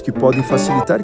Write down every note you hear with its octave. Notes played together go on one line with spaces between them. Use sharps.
A#2
D#7
G3 D4 C#5
A#4 G5 B5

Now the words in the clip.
que podem facilitar